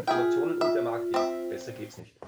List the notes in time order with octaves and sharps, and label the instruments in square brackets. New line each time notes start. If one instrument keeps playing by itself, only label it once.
[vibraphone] F4 [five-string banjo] G#4 E5 G5
[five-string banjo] E5
C4 E5